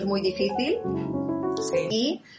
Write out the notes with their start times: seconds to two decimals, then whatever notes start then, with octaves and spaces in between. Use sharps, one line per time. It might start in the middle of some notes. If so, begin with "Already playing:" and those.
Already playing: D#2 D#3 A3 C5
0.25 C#5
0.39 C5
0.49 G#5
0.55 F#5
0.69 A4
0.84 F#2 C#3 G#3 F#4
0.94 E4
1.04 D#4
1.13 C#4
1.29 E4
1.43 F#4
1.58 A4
1.73 C5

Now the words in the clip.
es muy difícil, y